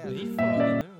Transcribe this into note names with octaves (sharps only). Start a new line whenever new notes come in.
G3
A#3
A#2 E5
D#5
C#4 D5 E5